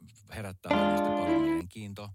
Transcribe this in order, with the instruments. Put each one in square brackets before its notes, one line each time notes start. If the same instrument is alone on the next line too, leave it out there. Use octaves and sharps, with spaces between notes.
[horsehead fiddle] G#3 [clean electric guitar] D4 F4
[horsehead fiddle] E4